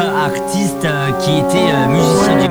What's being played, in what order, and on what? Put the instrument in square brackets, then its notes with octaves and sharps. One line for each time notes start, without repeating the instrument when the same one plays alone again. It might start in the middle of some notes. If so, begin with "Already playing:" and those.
Already playing: [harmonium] F#3 [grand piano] G3
[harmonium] C#4
C#3
G4
F#3
C#4
[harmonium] C#3 [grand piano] A3
[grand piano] A3
[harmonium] G4
[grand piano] B3
[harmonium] F#3
[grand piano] C#4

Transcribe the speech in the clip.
artistes euh, qui étaient euh, musiciens, Ouais. du